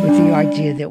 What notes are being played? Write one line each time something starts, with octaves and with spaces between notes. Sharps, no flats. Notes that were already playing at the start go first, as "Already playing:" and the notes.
Already playing: G3
D4